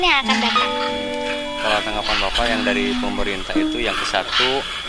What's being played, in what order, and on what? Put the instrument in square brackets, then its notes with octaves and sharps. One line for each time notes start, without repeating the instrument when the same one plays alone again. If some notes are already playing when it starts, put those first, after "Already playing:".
[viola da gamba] A3 [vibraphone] A#3 G#5 A#5
[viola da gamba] B3 D4 [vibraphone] B4 A5 [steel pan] D#6
[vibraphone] B5
[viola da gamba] E4
[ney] B3
[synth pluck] D#4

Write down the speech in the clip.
yang akan datang? Hmm. Kalau tanggapan Bapak yang dari pemerintah itu yang ke satu